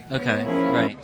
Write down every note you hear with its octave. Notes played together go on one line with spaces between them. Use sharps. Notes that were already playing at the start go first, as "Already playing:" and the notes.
B3 C#5
F3 A#3 C#4 E4 G#4 A#4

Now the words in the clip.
Okay, right.